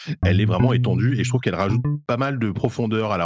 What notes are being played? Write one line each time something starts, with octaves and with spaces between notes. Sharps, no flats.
F#2
G2
A2
B2
B2
D3